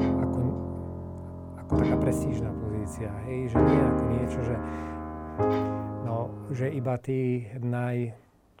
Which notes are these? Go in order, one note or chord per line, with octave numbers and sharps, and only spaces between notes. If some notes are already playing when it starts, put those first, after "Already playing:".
Already playing: F1 F2 F3 G#3
F1 D#2 D#3 G#3
D#2 D#3 C4 G#4
G#2 G#3 C4 G#4